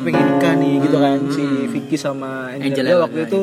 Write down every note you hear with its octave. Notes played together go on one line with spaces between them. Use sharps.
C#3 F3 D4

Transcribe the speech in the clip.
pengen nikah nih gitu kan si Vicky sama Angela, waktu Elga itu.